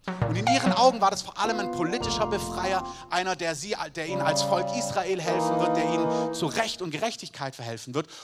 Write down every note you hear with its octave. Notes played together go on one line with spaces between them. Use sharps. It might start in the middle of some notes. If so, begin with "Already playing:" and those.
F#3
A#2
F5
F#3
B3 F4 C5
D5 F5 F#5
F1 A#3 A#4 F7
C4
C#3 G3
E3 A#3 D#4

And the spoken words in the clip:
Und in ihren Augen war das vor allem ein politischer Befreier, einer, der, sie, der ihnen als Volk Israel helfen wird, der ihnen zu Recht und Gerechtigkeit verhelfen wird.